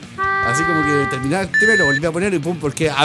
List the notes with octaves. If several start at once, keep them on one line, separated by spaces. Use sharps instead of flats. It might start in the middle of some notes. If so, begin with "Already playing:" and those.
G4
A6